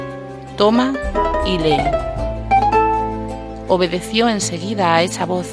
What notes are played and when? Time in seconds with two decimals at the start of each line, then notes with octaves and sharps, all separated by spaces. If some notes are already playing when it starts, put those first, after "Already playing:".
Already playing: C#4 F#4 C#5
0.75 D#5
0.94 D5
1.14 E4 G#4 B4 D#5
1.25 E5
1.34 D#5
1.71 G5
1.78 F#5
1.85 F5
1.93 E5
2.51 G5
2.62 G#5
2.72 E4 A4 A5